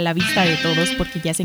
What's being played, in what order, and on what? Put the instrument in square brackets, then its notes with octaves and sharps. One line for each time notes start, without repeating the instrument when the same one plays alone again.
[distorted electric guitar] A3
D#4
F#3
C4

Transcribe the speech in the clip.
la vista de todos porque ya se